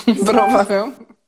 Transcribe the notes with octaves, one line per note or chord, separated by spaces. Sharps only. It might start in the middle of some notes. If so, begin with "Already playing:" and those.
G4
A4
G5